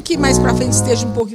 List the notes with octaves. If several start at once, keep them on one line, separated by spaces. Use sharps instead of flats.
B1
G#2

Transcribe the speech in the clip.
que mais para frente esteja um pouco